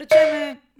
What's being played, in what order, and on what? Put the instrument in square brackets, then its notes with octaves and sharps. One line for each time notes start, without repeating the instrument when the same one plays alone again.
[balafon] D#5